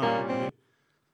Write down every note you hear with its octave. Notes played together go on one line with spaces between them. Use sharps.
A#2 G3 A#3 C#4
C4